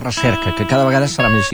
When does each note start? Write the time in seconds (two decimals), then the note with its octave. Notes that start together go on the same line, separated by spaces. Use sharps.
0.17 E4
1.20 C#5